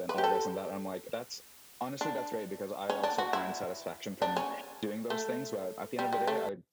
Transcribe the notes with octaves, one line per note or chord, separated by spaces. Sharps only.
B4
G4
A4
D4
C#4
D4
F#4
E4
D4
C#4
A3
G3
G3
A3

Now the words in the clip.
and all this and that. I'm like, that's honestly, that's great because I also find satisfaction from doing those things. But at the end of the day, I